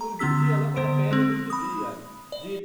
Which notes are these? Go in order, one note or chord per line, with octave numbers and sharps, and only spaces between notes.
A#5
D3 B3 C#4 E6 B6
D3 B3 C5 D7
G#3 C4
B5 D#6
D5